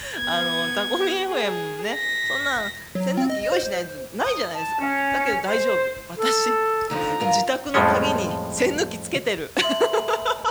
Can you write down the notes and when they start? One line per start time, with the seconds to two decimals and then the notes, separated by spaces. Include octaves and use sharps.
0.17 B3 G#6
1.28 G#4
1.93 A#6 B6
2.95 F#3
3.17 C4
3.30 D#5
3.52 C5
4.21 D#6
4.54 A5
4.80 C#4
5.45 C5
6.17 A4
6.90 D#2 D3 F3 A#5
7.20 G2 F4 A#4
7.74 F2 A2 F3 G3 G#3 C#4
9.60 E5 C6 F#7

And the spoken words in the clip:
あのタコミ FM ねそんな栓抜き用意しないとないじゃないですか。だけど大丈夫。私自宅の鍵に栓抜きつけてる。